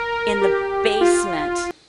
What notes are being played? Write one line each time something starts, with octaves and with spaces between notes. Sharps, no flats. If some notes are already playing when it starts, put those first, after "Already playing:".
Already playing: A#4
A#4
G4
F4